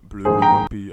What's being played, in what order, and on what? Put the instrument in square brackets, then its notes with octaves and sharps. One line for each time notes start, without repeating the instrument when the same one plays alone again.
[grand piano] A#1 G#2 D#3 G#4 C5
G5 A#5